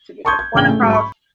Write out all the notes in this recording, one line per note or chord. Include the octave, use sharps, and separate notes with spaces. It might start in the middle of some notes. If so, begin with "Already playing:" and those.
A5 C6 C#6 D#6 G6 G#6
G#6
A1 C#3 D4 G#4 G5 G7
A3
G#2 F#3 G#4
B5 C#6